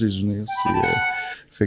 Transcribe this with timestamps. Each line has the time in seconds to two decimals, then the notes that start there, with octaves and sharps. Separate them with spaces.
0.48 G5
0.57 B5
0.65 G5
0.73 A5
0.82 F#5